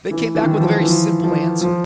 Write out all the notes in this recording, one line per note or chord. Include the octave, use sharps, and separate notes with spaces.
E3
E3
D#3
E3
F3
E3
F3
F3
F3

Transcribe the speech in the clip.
they came back with a very simple answer.